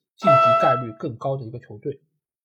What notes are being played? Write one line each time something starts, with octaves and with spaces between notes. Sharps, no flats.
E5